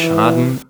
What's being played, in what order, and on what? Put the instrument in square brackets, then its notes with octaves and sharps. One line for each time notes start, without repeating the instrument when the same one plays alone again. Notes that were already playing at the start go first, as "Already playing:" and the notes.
Already playing: [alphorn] E3